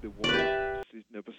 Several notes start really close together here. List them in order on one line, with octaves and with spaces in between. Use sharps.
D5 B4 G4 E5